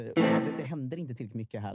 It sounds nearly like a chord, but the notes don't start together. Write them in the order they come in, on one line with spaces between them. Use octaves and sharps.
E3 A2 C4